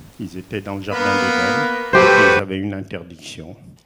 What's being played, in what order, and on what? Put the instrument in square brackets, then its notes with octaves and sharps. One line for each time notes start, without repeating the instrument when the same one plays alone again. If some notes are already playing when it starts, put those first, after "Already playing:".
[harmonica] A#3 B3 B5
[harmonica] A3 F#4 B4 [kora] G4 C5